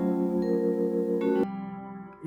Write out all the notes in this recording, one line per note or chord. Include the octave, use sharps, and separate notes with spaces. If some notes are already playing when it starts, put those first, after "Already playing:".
Already playing: F#3 A3 C#4 F4 C5
A#4
A3 C#4 F#4